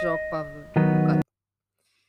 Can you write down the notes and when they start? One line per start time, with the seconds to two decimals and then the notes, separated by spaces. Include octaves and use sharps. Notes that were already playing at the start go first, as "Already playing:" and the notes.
Already playing: D#5
0.76 D#3 F#3 B3 D#4